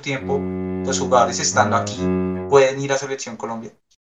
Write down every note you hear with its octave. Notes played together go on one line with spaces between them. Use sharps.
F#2
G#2
F#2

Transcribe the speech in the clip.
tiempo los jugadores estando aquí pueden ir a Selección Colombia.